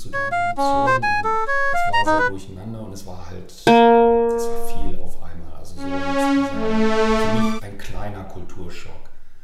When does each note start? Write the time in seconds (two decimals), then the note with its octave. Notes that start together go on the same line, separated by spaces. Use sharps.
0.13 C#5
0.32 F5
0.57 C#4
0.87 C5
1.03 G#5
1.24 A4
1.47 C#5
1.74 F5
1.93 A#5
2.06 D#4
2.19 B4
3.67 A#3
5.76 C#4
6.52 A3
7.27 D6